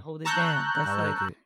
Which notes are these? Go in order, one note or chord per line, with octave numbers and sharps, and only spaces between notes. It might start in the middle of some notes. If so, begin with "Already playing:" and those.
A5 A#5 C#6 E6 F#6 G6